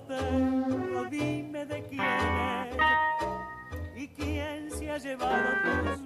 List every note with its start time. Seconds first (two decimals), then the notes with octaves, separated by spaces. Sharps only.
0.18 C4
0.71 F#4
1.99 G3 D4 F#4
2.79 D#5 A#5
5.30 G#3 A#3 G4
5.63 F3 B3 C#5
5.83 G3 A#4 C#5